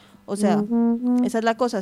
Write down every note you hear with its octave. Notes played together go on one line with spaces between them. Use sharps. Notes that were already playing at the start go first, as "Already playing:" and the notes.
G#3
A#3
B3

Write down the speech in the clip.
O sea, esa es la cosa.